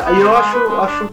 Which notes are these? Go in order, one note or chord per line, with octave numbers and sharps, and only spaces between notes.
B3
C4
G#3
B4
G#3
D4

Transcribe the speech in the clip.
aí eu acho, acho